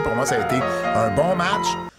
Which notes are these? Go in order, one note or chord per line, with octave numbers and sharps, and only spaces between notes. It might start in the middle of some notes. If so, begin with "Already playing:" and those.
Already playing: G#4 A#4
B2
F#5
F1 F5
E5
F3 C#5 D#5
D#2 D#5 F5
D3
F1
F3 B5
A#5